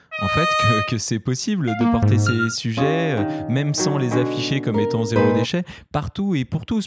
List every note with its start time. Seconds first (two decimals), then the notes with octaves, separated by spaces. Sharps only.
0.14 D#5
1.68 F5
1.81 A#3
2.02 G#2
2.26 F6
2.77 C#4 F4 G4 C#5 D#5
3.17 D#3
3.78 D#3 F#3
4.11 B2 D3 G#3
4.74 A#4
5.16 A#2 D#4 B4 C5